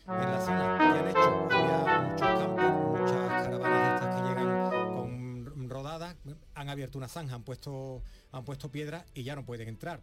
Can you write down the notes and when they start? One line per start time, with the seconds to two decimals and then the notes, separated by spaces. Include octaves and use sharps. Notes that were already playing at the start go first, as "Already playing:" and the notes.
0.08 A2 F#3
0.44 F#2 F#3
0.79 F#2 E3 B3 D#4
1.15 F#2 E3 A4 C5
1.50 F#2 E3 G4 B4
1.86 G2 E3 F#4 A4
2.22 A2 F#3 E4 G4
2.57 F#2 D#3 F#3 D#4 F#4
2.93 B2 F#3
3.28 B2 F#3 D#4 F#4
3.64 B2 F#3 D#4 F#4
4.00 B2 F#3
4.35 B2 F#3
4.71 A2 F#3 B4 D#5